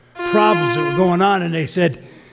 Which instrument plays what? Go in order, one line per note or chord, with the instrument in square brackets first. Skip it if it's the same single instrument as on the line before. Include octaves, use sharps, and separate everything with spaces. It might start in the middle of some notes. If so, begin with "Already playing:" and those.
[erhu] F4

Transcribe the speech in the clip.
problems that were going on, and they said,